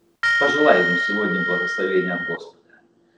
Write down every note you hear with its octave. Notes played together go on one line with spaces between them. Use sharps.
F6 A#6 G7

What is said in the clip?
пожелай ему сегодня благословения от Господа.